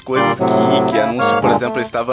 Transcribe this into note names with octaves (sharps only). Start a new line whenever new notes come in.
A#2 G3 D5 C6
A2 C3 F#3
C#3 E4
G#2 A#3 C#5 F5 F6
G2 A#2 D3 G#3
A3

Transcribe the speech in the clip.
coisas geek. Anúncio, por exemplo, eu estava